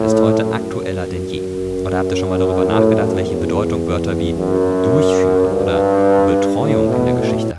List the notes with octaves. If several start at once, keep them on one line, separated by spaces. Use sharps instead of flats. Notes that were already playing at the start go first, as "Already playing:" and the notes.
Already playing: A2
F#2
A2
F#2
E2
F#2
G2
A2
B2
A2